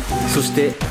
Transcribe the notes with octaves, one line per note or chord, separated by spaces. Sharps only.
B2 G3 B3 G5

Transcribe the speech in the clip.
そして